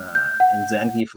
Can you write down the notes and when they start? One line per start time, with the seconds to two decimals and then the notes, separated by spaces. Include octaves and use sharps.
0.15 G6
0.40 F#5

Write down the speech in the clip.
uh, and Zangief